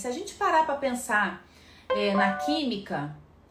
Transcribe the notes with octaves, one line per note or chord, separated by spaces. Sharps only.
C5
D5 F#5 C6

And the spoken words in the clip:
Se a gente parar para pensar é, na química,